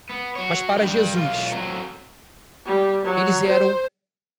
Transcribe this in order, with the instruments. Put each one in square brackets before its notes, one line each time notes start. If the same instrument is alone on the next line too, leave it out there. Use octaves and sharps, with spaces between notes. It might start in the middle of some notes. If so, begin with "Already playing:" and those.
[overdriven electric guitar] B3
F#4 C#5
G2 G3
B1 F4
F#3 C4
[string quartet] G3
F#3
C5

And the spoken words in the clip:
Mas para Jesus, eles eram